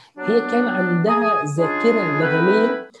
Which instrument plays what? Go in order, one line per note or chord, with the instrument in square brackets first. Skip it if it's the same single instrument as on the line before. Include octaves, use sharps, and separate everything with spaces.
[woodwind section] F#3 B3 D4
G#4 G#5 D#6
C#3 G#3 D4 F4 G#4
A3 B3 C4 D#4 E4 B4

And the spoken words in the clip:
هي كان عندها ذاكرة نغمية.